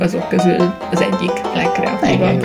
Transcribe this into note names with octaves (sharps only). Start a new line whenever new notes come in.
D#3 F#3 A3 D#4
D#5 F#5
C5 E5
D#3 F#3 C4 D#4
A4 C5
A4 C5
G4 B4
G3 B3 D#4 F#4 A4
G4 B4
A4 C5
F#3 A3